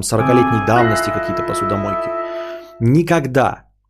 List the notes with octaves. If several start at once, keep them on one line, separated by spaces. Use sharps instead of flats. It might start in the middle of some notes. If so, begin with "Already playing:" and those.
C3 C4 G#4 A4 G#5 D6
E4 F4 A4 D#5 E5 F#6 A#6 C7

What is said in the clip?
40-летней давности какие-то посудомойки. Никогда